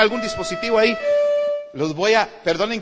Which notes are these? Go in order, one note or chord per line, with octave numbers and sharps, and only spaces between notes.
E5
D5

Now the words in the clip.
algún dispositivo ahí, los voy a, perdonen